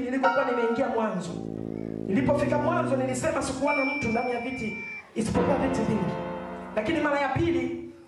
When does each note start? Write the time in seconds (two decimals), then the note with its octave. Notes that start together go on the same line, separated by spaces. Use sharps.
0.23 F#5 A#5 E6 F6
1.26 A1
2.15 B2
3.67 D7
5.35 B1 F2 F3 A3 D4 C5 D5